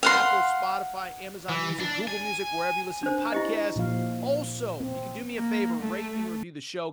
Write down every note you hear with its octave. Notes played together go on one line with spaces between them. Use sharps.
F5 F#5 C6
E3
D4
G#5
D4 C5
E4 G4 D#5
A#2 F3 F5
C4
A#3
A3